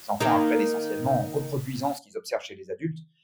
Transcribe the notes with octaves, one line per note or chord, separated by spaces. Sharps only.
D#3 A#3 D#4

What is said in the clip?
enfants apprennent essentiellement en reproduisant ce qu'ils observent chez les adultes.